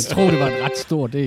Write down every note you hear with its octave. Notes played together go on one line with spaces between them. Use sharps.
G4 C5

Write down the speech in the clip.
tror, det var en ret stor del.